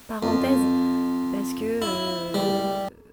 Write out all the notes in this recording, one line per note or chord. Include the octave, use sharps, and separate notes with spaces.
F2
E4
G3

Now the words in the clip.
parenthèse. Parce que. euh,